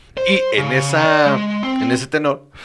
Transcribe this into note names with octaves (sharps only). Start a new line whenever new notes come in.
C5
C#3
D5
G#3
C4